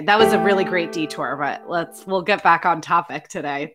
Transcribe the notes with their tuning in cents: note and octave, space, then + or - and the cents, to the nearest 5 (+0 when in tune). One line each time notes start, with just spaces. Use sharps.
A3 +0 G4 +0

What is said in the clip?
That was a really great detour, but let's, we'll get back on topic today.